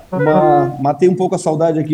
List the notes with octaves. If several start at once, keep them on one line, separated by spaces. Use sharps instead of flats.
F#3
B4
A#4
F#3
F4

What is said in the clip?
uma matei um pouco a saudade aqui.